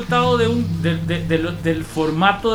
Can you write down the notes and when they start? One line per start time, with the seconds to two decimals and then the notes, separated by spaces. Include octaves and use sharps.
0.09 E3
0.25 G2
0.41 G2
0.55 G2
0.71 E3